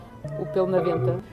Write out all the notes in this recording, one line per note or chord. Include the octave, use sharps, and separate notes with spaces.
D3 D#5
G4 B4 F5 F#5 D6
B2 F#4